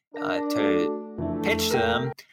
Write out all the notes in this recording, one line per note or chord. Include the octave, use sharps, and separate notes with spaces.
D4 A#4 A#6
A3 F#4 A4
F2 E3 A3 D4
A#4 G5